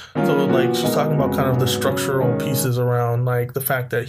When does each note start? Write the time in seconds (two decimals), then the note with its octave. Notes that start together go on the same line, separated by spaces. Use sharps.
0.15 D#3 A#3 C#4 F4 A#4
0.49 A#2 F3 B3 F#4
0.83 B2 G#3 D#4 A#4
1.18 F2 C#3 G#3 B3 F#4
1.52 G#2 F#3 B3
1.87 C#3 F#3 C#4
2.21 D#3 G#3 C#4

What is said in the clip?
So like she's talking about kind of the structural pieces around like the fact that